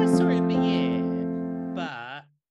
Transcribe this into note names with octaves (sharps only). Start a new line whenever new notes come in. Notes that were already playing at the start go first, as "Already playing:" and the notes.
Already playing: F3 A3 C4
F3
A3 C4